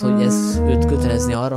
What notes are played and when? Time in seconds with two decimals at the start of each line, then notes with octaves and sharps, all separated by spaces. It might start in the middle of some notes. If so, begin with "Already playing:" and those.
Already playing: G#3
0.08 D#4
0.31 D#4
0.54 D#2 A#3
0.77 D#3
1.00 D#3 B3